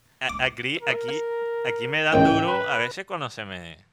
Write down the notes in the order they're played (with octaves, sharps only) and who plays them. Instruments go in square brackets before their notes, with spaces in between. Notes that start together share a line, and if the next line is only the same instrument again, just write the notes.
[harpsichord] D6
[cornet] A#4
[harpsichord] C#2 G#2 D#3 [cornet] G5
[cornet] B4